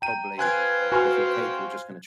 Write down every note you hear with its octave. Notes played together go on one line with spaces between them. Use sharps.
G5 A#5 D#7
B4 C5 F5 G5 G#5 F#6 G#6
F#4 G#5 C6 F6